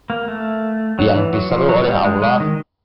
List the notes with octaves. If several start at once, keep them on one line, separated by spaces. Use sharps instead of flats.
A#3
A3
F#3
E3
F#3
F3
F#3
G3
G#3
G#3
D#3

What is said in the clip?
yang diseru oleh Allah,